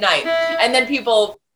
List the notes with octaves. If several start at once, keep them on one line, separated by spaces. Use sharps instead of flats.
E4